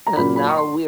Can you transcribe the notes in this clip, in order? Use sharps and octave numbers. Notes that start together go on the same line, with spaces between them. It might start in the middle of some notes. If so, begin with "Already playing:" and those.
A#5
A#2 F#3 A#3 B5
B5
C#6
C6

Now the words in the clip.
and now we